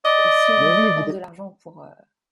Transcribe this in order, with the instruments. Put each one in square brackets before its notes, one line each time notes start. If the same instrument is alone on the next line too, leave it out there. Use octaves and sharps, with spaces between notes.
[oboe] D5 [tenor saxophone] D#5